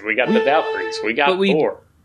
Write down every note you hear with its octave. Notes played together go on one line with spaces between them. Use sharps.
A4
A4